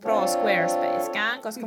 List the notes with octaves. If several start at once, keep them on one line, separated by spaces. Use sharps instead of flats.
C4 D4 F4 A4 C#5